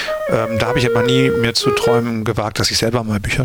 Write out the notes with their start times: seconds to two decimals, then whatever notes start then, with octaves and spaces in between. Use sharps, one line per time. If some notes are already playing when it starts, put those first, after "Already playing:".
0.07 D#5
0.20 D#5
0.27 C#5
0.37 D#5
0.46 C#5
0.66 B4
0.85 A#4
0.95 B4
1.05 A#4
1.63 G#4
1.83 A#4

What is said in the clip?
Ähm, da habe ich aber nie mir zu träumen gewagt, dass ich selber mal Bücher